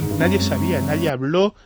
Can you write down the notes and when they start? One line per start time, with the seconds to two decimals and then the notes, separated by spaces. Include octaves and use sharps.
0.01 G#2
0.11 G2
0.20 F#2 C4
0.41 G#3
0.61 C4
0.81 E3